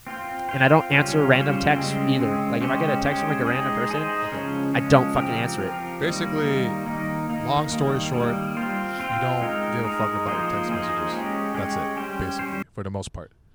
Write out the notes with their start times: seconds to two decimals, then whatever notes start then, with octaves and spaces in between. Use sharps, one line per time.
0.07 C4 F4 C5
0.49 C4 F4 C5
0.91 C#3 G3 C#4 F4 C5
1.34 C#3 G3 C#4 F4 C5
1.76 C#3 G#3 C4
2.18 C#3 G#3 C4
2.61 G#3 C#4 G4 C5
3.04 G#3 C#4 G4 C5
3.46 G#3 D#4 G#4 C5
3.89 G#3 D#4 G#4 C5
4.31 C#3 F3 G#3 C#4
4.74 C#3 F3 G#3 C#4
5.16 F3 C4 G4 A#4
5.58 F3 C4 G4 A#4
6.02 D#3 G3 A#3 D#4
6.44 D#3 G3 A#3 D#4
6.86 D#3 A#3 D#4
7.29 D#3 A#3 D#4
7.72 D#3 G3 A#3
8.14 D#3 G3 A#3
8.57 C4 F4 C5
9.00 C4 F4 C5
9.41 G#3 D#4 A#4
9.84 G#3 D#4 A#4
10.27 F3 A#3 D#4 G#4 C5
10.70 F3 A#3 D#4 G#4 C5
11.12 G#3 C#4 G4 C#5
11.55 G#3 C#4 G4 C#5
11.97 G3 C#4 G4 C5
12.39 G3 C#4 G4 C5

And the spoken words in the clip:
And I don't answer random texts either. Like, if I get a text from like a random person, okay. I don't fucking answer it. Basically, long story short, you don't give a fuck about your text messages. That's it, basically, for the most part.